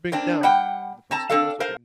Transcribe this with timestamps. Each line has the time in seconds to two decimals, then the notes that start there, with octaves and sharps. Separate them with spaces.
0.12 A#3 C4 D4
0.43 G3 F#5 G5
1.11 C4 A5 A#5
1.30 C4 D4 A4 F5
1.60 A#4 C5 F5